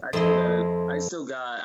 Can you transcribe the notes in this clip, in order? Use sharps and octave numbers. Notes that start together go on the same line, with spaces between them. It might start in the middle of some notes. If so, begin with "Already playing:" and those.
F2 C4 E4 D#5 C6